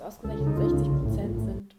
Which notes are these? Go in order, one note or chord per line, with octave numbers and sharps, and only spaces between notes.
C#2 A4
C#3
D#4
C#2 F4
C#3
A#1
A2
A#1
A2